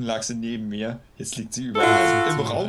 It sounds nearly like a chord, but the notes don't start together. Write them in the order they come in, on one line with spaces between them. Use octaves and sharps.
A4 F#4 F4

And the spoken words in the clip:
lag sie neben mir, jetzt liegt sie überall. Liegt Im sie Raum